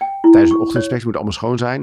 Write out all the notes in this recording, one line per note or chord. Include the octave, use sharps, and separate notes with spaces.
G5
E4
C#6
C#5